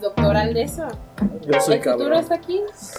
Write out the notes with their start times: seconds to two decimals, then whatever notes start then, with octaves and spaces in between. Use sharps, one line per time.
0.17 E2 D#3 A#3
1.52 A#4 C5 C#5 G5